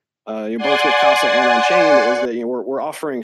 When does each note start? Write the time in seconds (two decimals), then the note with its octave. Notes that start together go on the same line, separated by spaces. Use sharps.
0.57 D5 F#5 G#5 C6